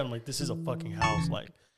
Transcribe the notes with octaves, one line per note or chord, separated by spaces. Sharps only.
E3
F2 D3 E3 A5 C#6
E1 C#3 E3